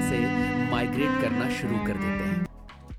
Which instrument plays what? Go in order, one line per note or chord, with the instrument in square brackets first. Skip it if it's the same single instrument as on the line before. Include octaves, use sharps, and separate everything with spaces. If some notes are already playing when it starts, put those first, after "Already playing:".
Already playing: [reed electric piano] G2 D#3 G3 D4 [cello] B3
[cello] C4
B3
G#3
G3
[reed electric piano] F3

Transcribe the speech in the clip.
से माइग्रेट करना शुरू कर देते हैं।